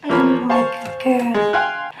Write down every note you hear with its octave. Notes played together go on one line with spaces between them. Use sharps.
E2 F3 A#3 C#5 B5 F6
C5 F5 G#5 A5 C#6
G#3
F5 G5 G#5 C6 F6 F#6